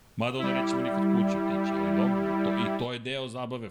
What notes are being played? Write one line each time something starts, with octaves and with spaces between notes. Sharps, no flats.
G3 E4